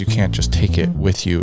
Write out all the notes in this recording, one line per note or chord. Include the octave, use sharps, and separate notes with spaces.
A2
A1
A#1
E2
E2
F3
D2